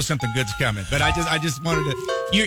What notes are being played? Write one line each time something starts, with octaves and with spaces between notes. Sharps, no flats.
G#5 F6
F6
F5 F#5 A5 D#6
D#6
F#4 G4 C6 F6
A#4 C5 E5 C#6 G6